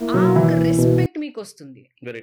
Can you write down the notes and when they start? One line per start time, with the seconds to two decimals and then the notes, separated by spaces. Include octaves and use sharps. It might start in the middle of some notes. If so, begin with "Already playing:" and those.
Already playing: A#3 E4
0.14 B2 F#3
0.36 E3 E4
0.56 C#2
0.79 B2